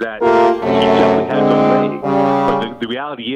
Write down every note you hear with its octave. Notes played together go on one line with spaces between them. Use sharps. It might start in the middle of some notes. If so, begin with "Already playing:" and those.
A3 A#3 F4 G4 A4 A#4
F#2 C3 A3
D3 G#3 C4
C#3 G3